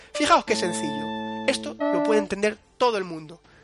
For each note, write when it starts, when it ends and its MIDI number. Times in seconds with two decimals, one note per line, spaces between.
0.15 0.39 74
0.48 1.75 45
0.48 1.63 81
1.80 2.22 62
1.80 2.17 76